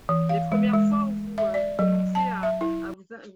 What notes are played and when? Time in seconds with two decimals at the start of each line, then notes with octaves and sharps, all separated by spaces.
0.09 E3
0.29 F5
0.52 G#3
0.74 G#3
1.38 E5
1.54 D5
1.79 F#3
2.15 A5
2.43 E5
2.61 E4